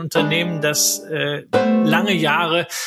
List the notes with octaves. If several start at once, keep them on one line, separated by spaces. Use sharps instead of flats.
G3 G#3 D4
G3 A3 B3 C4 B4 C5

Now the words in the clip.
Unternehmen, das äh, lange Jahre